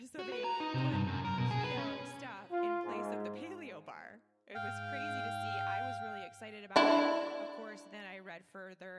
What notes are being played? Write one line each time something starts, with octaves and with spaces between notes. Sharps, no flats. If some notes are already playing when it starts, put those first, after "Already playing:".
F#4
B4
A#5
D#4
C3
G2
F#2
A#4
B2
G#4
B4
C#4
F4
G#2
G#2 F5 G5
D4 E4